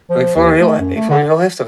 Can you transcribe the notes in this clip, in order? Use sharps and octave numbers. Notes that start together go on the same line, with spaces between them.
F3
D#2
A3
F#2
A3
D3